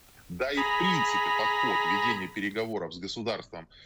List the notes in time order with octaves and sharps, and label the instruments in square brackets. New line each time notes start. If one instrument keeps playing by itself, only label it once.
[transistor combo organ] G#4 A#5 B5